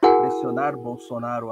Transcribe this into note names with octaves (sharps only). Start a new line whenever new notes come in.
E4 F#4 G#4 A#4 F#5 G#5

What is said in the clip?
pressionar Bolsonaro